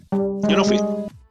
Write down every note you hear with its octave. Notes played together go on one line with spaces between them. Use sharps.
G3
G#3
G3
G#3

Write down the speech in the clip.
Yo no fui.